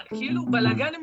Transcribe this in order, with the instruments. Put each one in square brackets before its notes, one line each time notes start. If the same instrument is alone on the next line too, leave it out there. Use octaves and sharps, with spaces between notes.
[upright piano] A3
B2
B2
B2
A2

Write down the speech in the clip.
כן. כאילו בלגן